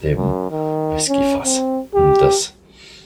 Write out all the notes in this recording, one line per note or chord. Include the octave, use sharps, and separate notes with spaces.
F#2
D#3
C#4
C4
G4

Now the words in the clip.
dem Whiskyfass. Und das